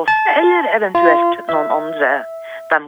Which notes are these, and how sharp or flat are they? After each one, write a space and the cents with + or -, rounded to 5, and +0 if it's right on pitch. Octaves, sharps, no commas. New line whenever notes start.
A5 -25
F4 -25
E5 -5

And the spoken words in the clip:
oss, eller eventuelt noen andre, de